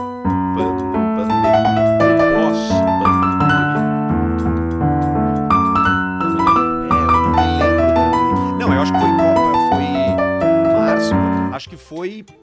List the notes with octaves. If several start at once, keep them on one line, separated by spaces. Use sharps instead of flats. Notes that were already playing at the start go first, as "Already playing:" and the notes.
Already playing: B3 B5
F#2
F#3
A3
A2 A5
E5
F#5
A2 F#5
E5
E3 D5
E5
D5
A3
F#2 E5
A5
F#2 D6
E6
D3 E6
F#6
E6
A3
E2
E2
D3
A3
F#2 D6
E6
F#2 F#6
E3 E6
B5
D6
B3 E6
E2 D6
D6
B5
E2
A5
F#5
E3 D5
E5
B3 A5
B5
F#2
F#2
F#5
E3 A5
E5
B3 B5
A5
F#2 F#5
E5
F#2
D5
E3 E5
E5
A3
D5
F#2